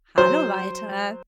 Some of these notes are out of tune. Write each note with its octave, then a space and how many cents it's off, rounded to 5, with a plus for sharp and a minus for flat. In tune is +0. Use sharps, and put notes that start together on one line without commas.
F#3 +0 C5 +0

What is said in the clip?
Hallo Walter.